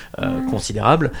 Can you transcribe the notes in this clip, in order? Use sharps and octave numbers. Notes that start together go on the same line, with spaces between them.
C4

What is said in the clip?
euh, considérable.